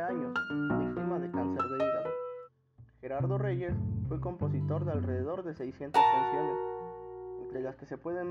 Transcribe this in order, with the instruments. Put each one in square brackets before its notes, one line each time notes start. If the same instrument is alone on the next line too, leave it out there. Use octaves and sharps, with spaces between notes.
[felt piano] B3
F6
D3
B1
F3
F#2
E6
D#5
B4
[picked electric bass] C3
C#2 F#2 A2
C2
G2 D3
F#2 B3
[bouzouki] F#4 A#4 A5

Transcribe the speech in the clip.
años, víctima de cáncer de hígado. Gerardo Reyes fue compositor de alrededor de 600 canciones, entre las que se pueden